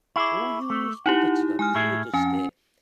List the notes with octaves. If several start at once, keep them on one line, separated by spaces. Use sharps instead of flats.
E4 G#4 C#6 D6
A3
D#4 E4 G4 F#5
G#3 G#5 F6
A2 G#4 E5
F2 C#4 G#5